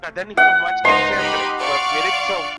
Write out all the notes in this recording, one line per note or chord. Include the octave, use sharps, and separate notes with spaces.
F#5
C#2 D#4 C5 C6
D#4 G4 B5
D5 F5 C#6